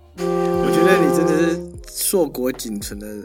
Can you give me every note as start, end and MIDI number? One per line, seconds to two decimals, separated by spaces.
0.19 1.76 53
0.19 1.49 67